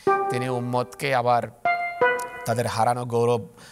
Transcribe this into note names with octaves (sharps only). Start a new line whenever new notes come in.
G4
F5
B4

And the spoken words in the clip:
তিনি উম্মতকে আবার তাদের হারানো গৌরব